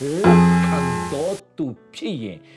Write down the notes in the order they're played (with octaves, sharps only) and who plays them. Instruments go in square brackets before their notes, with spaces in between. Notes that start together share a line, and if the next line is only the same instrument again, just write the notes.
[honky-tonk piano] F2 G#4